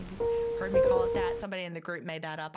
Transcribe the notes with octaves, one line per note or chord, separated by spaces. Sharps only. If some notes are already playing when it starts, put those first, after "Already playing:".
A#4
C5
B4
A#4
A#4